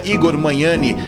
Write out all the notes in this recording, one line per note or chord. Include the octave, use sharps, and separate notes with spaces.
F#1 F#2 E3 B3 D#4 D#6
F#1 F#2 E3 B3 D#4